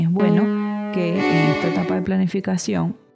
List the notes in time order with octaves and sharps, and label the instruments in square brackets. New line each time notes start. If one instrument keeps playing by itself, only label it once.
[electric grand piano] G#3
[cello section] D4 F#4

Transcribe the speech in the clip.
es bueno que en esta etapa de planificación